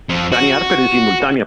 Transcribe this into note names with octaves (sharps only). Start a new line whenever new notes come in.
F2
F#4